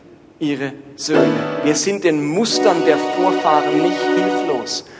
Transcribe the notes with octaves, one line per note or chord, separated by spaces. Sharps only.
D#3 B3 C#4 D4 E4
D4 F#4 B4 D#5 F#5 A#5